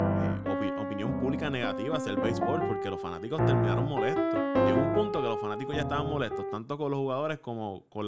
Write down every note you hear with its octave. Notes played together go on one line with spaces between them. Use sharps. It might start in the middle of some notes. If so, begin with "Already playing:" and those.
Already playing: G1 G2 E3 G3 C4
C#4
E2 C3 G3
C4
C4
C4
G#1 G2 F3 C#4
F4
G4
A#1 A#2 F3
G4
E4
C#4
G#1 G#2 F3 C4
E4
G#4
G#4
E1 E2 C#3
G4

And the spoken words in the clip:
eh, opinión pública negativa hacia el béisbol porque los fanáticos terminaron molestos. Llegó un punto que los fanáticos ya estaban molestos, tanto con los jugadores como con